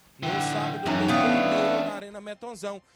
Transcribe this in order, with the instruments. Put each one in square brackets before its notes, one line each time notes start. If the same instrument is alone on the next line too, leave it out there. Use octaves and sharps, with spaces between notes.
[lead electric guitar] D3 E3 [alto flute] G5
[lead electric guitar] F#2 [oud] E3 C#4 D#4
[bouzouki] A3 B3 F5 [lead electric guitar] D4 C#5